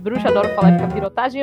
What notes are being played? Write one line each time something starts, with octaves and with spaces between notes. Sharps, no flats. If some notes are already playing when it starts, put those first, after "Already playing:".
G#3
B4
D#5
F3
B2
D#2